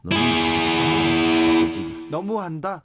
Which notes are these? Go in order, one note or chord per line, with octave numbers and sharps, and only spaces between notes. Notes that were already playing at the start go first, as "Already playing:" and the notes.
E4 G#4